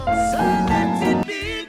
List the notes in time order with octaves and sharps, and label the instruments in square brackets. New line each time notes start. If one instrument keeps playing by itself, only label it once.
[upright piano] A2 F5
F#3 A#3 D#4 G#5
G#5
A2 A5
F#3 A#3 D#4